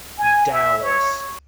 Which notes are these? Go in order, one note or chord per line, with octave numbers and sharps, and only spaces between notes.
G#5
E5
C#5